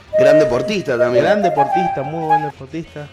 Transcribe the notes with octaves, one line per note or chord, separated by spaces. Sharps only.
D#5
D#5
D5
D#5
F5
G#5
G5
G#5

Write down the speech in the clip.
Gran deportista también. Gran deportista, muy buen deportista.